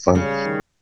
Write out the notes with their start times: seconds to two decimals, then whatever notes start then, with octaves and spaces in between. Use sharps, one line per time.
0.15 C#3 G3
0.44 D#3